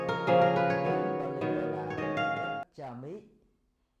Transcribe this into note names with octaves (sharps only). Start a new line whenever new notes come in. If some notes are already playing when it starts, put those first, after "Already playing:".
Already playing: C#3 F3 A#3 C#4 C#5 D#5
A#4
C#3 F3 A#3 C#4 G#4
A#4
B4
C#5
D#3 F#3 B3
D#3 F#3 B3
C#5
D#3 G#3 C#4 D#5
F5
F5